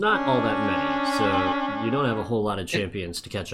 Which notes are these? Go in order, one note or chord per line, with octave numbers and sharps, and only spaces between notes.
C#4 D4